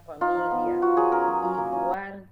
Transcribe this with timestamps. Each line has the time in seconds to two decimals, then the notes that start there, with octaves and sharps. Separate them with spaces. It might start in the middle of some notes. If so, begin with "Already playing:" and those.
0.21 D#4 F4
0.37 F3
0.51 B3
0.66 F3
0.82 F4 F#4
0.97 F#3 G#4
1.12 C#4 A#4
1.28 F#3
1.42 F4
1.57 A#3
1.72 C#4